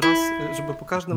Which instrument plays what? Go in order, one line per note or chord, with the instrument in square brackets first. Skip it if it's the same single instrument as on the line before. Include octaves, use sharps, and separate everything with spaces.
[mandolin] E4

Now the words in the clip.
raz, żeby po każdym,